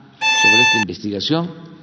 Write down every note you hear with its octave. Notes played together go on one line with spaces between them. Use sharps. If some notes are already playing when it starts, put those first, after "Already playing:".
A5